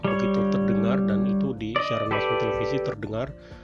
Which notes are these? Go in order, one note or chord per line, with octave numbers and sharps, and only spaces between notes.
G3 C#5
D5 D#5
G4 A4 B4 D5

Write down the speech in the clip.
begitu terdengar dan itu di siaran langsung televisi terdengar